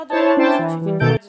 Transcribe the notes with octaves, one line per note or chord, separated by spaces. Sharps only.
E4 C5 C#5 A5
C#4 D4 E4 C5 G5 A5
E3
E3 G3
B2 D#3 A4 G6 A6 D7